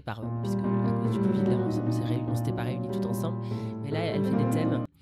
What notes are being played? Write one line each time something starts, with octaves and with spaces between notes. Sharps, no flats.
A#2
G3
A#2 G3
A#3
A2 A3
G3
F#3
G3
A#2 F#4
F#4
D#4
D4
A#2 D#4
D#4
A#2 D4
F#3
A#2 F#3
G3
A#2
A2
A2 A3
G3
C4
A#2 A#3
C4
D4
D#4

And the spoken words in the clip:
par puisque à cause du Covid là on, on s'est on s'était pas réunis tout ensemble. Mais là elle fait des thèmes.